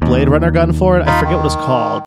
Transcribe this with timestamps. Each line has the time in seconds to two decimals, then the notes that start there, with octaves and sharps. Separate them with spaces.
0.02 D#2
1.06 D#4 F4 B5
1.24 D#3